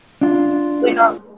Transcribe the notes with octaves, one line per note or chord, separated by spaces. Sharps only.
D4 F4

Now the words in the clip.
Bueno,